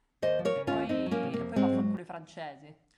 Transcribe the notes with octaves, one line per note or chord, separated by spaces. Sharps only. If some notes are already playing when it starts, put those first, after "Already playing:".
D#2 C5 D#5
F3
A#4 C#5
C#3
C#4 F4
D#2
F2 C4 D#4
F#3
A#3 C#4
C3
A#3
F2
G#2 G#3 C4
F#3